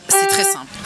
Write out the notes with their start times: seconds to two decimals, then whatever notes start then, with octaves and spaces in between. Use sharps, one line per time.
0.11 G4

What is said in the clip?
c'est très simple.